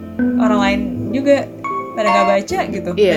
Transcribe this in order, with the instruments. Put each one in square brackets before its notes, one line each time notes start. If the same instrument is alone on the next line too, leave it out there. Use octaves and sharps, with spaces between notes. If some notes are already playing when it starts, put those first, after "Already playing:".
[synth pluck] B3
C#6
[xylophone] D5 F5 A#5 [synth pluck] C#6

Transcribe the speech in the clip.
orang lain juga pada nggak baca gitu yeah.